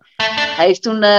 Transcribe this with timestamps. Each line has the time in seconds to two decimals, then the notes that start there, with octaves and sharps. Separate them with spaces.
0.20 A3
0.38 D4